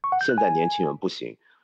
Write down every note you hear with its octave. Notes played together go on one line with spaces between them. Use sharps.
C#6
F#5
G6
F#6
G#5